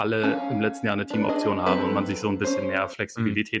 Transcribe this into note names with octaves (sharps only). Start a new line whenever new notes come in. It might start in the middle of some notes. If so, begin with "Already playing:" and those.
C#4 F5
D4 B4
D4 G#4 D#5
F#3 C4 A4 B4
C#4 C5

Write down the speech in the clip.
alle im letzten Jahr eine Teamoption haben und man sich so ein bisschen mehr Flexibilität